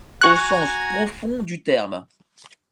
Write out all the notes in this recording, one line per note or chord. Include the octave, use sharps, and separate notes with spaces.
F#4 G#5 A#5 C#6 F#6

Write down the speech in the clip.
au sens profond du terme.